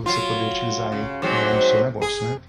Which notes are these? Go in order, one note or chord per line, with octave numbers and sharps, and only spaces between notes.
F#3 F4
C#3
G#2 F#3 C4
G#4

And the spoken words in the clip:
você poder utilizar aí é, no seu negócio, né?